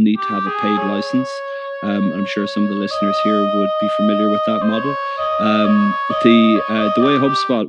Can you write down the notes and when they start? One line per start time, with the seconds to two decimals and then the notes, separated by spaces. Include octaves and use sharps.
0.17 G4
0.47 G#4
0.78 C#5
2.91 D#5
4.62 C5
4.73 C#5
5.18 D#5
5.65 C#5
6.10 D#5
6.55 C#5
6.79 D#5
7.01 G4
7.24 G4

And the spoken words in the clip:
need to have a paid license. Um, I'm sure some of the listeners here would be familiar with that model. Um, the uh, the way HubSpot